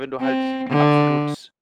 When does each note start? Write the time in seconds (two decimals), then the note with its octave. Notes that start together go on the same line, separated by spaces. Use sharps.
0.20 C4
0.69 D3